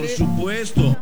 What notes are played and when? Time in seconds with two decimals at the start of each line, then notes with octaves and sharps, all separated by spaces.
0.20 G#2 F3 A#3
0.77 C3 D#3 A#3 C#4